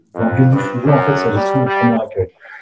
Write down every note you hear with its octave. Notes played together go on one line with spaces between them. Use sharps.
F2
G2
F#2
G3
G3